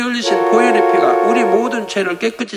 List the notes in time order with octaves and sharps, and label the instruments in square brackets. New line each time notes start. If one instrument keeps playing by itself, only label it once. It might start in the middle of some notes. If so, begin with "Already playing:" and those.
[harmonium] F4 F#4 A4 A#4 C#5